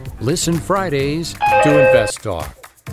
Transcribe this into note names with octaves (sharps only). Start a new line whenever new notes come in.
G#5
C5
D#5
C5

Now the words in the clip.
Listen Fridays to Invest Talk.